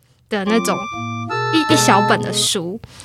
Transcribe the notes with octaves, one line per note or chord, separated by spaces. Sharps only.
F#3 C4 F4 D6
A2 A#3
B2 G#4 A#4 A5 E6
B2 G#3 G#4 A4 D#5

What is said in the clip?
的那种一一小本的书。